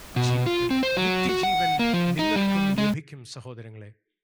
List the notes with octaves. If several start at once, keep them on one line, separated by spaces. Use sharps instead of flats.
B2
F4
C4
C5
F#3
F#4
F#5
A#3
F3
D#4
G3
G#3